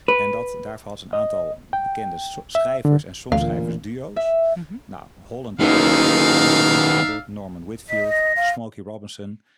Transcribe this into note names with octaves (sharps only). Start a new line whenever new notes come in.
B4
D#5
G5
E5
D3
D2 A#2 E3 A3 D4 F5
E5
F#1 D#3 B3 D#4 D5 E5 F5
D#5 B6
A#6
F5